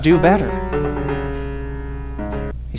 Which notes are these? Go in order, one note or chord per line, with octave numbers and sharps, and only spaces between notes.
F#3
G3
F#3
D3
D3
C#3
C#3
G#2
C#3